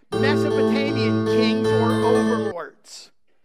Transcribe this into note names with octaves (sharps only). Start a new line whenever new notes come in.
A2 G4
A3
A2
A3
A2 A4
C5
A3
D5